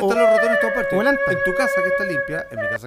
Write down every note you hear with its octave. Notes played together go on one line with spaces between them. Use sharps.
E5
D5
E5
D5
C#5
E5
D5